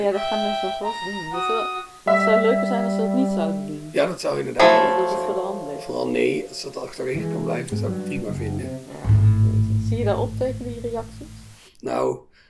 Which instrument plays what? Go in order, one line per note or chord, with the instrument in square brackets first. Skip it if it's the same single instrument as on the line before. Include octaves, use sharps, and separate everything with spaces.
[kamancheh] E5 G5
A#5
F#4 D#6
[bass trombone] G3 [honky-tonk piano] E5
[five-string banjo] F3 F#3 A3 E4 F4
[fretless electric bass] E3 G#3
G#2 G#3 B3
G2 F#3
F#1
C3
[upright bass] G#1 A2